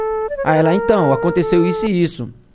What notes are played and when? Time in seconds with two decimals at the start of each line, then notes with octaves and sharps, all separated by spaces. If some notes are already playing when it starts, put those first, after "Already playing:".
Already playing: A4
0.29 D5
0.37 C#5
0.46 C5
0.55 B4
0.63 A#4
1.41 A4